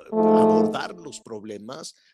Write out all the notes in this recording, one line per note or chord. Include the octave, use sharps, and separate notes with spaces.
G#2 F3 A3